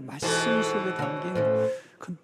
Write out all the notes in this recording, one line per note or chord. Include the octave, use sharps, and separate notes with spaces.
G#2 B2 E3 A4 C5
F#4 C#5
A2 A3 C#4 C5